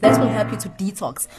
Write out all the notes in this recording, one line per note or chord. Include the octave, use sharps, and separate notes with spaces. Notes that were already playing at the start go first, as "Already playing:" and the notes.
A#1 C#3 A3 C4